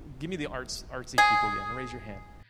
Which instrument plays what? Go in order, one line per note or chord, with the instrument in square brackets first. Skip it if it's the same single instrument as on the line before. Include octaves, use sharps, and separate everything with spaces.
[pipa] G#4